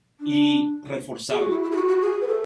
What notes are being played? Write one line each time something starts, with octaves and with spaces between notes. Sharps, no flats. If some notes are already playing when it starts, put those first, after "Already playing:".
D4
G#4
F#4
E4
E4
G#4
F#4
F#4
G#4
B4
A4